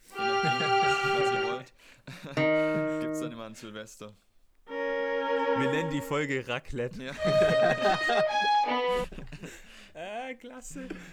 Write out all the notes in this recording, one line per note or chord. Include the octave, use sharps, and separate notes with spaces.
G4 F6
D#3
C#4 A#4
D#5
D#5
G#5
B3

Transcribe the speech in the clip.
je nachdem, was ihr wollt. gibt's dann immer an Silvester. Wir nennen die Folge Raclette. Ja, Äh, klasse.